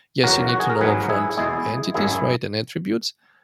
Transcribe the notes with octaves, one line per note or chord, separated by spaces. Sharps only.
E2 C#3 F#3 F#4 A#4
F#4
G#4
A#4
G#1 G#2 F#3 G#4 B4
E4 G#4
E2 B2 G#3 E4 G#4
G#1 F#2 D#3 F#3 E4 G#4